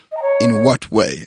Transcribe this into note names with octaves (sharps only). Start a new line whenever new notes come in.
D#5
A#5
C#5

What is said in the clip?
In what way?